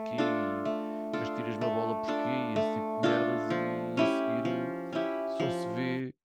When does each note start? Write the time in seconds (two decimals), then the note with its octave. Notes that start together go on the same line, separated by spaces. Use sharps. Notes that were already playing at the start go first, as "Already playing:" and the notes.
Already playing: A3
0.18 D4 F4 A4
0.65 A3
1.13 D4 F4 A4
1.61 A3
2.08 D4 F4 A4
2.56 A3
3.03 D4 F4 A4
3.50 F3
3.97 C#4 E4 G4
4.45 F3
4.92 C#4 E4 G4
5.40 F3